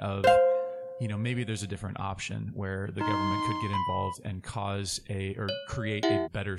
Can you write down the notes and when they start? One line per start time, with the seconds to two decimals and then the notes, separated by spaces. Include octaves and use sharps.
0.24 C5 F5
3.01 D#4 C6
3.74 B5
5.49 C#5
6.03 E4 G4 E5 F#5